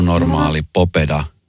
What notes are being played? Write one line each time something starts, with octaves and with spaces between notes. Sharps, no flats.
C3 C4
C#4
C3 D4